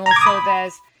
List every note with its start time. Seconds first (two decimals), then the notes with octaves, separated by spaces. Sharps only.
0.06 A#5
0.11 G#6
0.16 D6
0.21 D#6
0.26 B5